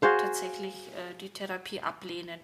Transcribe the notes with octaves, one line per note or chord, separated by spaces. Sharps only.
F#4 G#4 C5 F5